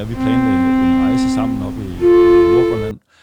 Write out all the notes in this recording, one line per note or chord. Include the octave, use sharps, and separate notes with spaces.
C4
F4 A4